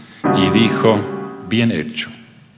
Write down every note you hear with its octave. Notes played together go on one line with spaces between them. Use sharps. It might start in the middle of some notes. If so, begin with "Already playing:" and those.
G#1 C#3 G3 F#4 D#6